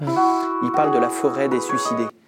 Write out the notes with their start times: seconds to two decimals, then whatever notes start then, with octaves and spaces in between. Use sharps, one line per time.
0.07 E4
0.16 F#4
0.74 F#4
0.84 G#4
1.52 B4
1.69 C#5
1.85 D#5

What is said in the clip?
Mmh. Il parle de la forêt des suicidés.